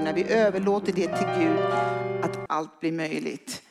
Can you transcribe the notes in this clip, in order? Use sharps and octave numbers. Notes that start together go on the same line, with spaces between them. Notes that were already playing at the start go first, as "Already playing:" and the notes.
Already playing: G2 D#5 G5
F3
G2
F3
D#5
B2 D5 F5
D#5 G5
G3 D5 F5
D5 F5
B2 F5 G#5
G3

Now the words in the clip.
När vi överlåter det till Gud, att allt blir möjligt.